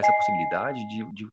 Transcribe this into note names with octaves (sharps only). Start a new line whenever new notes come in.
D#5 G#5 C7